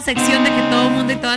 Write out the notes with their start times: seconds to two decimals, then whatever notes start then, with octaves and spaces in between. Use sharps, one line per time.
0.16 C#3 G#3 B3 C4 D#4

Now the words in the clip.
sección de que todo mundo y toda